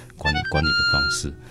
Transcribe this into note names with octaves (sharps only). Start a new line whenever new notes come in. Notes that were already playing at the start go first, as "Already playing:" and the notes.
A5
F#5
G6
G5
F6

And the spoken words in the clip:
管理管理的方式，